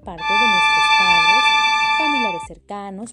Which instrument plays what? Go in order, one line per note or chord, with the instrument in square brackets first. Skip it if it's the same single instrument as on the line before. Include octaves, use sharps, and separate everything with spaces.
[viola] A5 D6